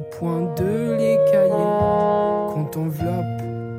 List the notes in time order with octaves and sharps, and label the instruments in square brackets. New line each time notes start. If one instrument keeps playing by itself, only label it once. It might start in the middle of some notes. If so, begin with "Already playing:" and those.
[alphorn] A#3
C#5
G#3